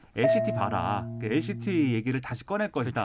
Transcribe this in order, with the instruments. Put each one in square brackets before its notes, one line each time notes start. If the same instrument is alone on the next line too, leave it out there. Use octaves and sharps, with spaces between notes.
[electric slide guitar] A#2 [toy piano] E5